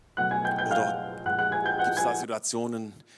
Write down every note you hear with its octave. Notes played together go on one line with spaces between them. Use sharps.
B2 F#3 A3 F#5 F#6
G#5 G#6
G5 G6
G5 G6
F5 F6
A#2 F3 G#3 F#5 F#6
F#5 F#6
G#5 G#6
G5 G6
F#5 F#6
G#5 G#6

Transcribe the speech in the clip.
Oder gibt es da Situationen,